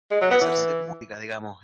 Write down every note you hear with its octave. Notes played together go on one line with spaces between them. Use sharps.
G#3
F#3
B3
E3